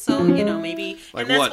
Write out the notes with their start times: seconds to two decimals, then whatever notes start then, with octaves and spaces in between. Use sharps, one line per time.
0.09 C#4
0.19 F3
0.28 C#4
0.38 G#3
0.48 E4